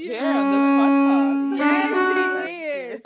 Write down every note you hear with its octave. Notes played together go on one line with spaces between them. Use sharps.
C#4
D4
F#4